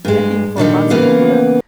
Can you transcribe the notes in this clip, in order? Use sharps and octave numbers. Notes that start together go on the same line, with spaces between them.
G2 G#3
A#2 D3 D#3 G3
D2 C#3 E3 A#3 B3 F5